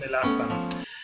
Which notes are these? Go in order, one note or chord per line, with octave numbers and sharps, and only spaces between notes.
A3 B3 C#4
F3